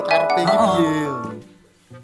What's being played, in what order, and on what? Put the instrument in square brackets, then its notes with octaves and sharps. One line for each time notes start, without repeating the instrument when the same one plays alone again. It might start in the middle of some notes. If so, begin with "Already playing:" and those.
Already playing: [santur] G#3 E4 G#4 D5
[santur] B4 [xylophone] E5 G#5
[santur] D4 [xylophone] F#5
[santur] A4 [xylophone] E5
[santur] C#4
A4
C#4